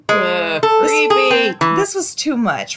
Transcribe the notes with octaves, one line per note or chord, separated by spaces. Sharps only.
G#3
A4
G#4
C4
E3